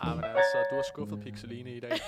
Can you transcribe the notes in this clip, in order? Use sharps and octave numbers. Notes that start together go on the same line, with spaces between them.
E2 D#3
E5
C#5 D5 F#5 A#5 G#6 A6
G#2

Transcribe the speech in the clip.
Ah, men altså, du har skuffet Pixeline i dag.